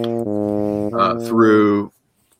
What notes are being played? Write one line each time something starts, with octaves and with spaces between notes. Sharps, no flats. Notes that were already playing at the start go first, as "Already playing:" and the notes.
Already playing: A#2
G#2
A#2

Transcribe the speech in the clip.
uh, through